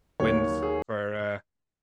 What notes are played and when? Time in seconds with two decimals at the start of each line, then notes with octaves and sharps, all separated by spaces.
0.20 D#2 D#3 F#3 C#5
0.63 G#4